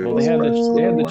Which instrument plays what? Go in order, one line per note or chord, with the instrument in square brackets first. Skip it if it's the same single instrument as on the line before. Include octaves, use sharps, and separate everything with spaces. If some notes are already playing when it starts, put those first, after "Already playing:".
[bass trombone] A#3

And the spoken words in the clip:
well, they had the they had the more.